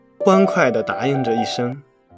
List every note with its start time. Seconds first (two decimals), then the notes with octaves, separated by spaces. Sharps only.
0.20 D5
0.33 E5
0.44 F#5
0.91 G5
1.02 F#5
1.14 G5
1.27 G5
1.38 F#5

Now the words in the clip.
欢快地答应着一声，